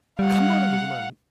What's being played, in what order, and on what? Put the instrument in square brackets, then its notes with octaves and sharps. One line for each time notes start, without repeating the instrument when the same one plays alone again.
[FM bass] G3 [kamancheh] F5 F#5